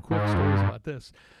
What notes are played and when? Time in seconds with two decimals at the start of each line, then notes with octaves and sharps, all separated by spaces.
0.11 G#2
0.35 F2
0.41 G2